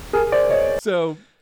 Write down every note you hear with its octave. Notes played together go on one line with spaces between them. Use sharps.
G#4 A#4
C5 D5
C#5 D#5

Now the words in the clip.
so